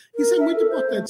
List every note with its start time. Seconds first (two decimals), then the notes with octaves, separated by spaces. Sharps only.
0.15 A#4
0.40 E5
0.55 A4
0.70 C5
0.91 A3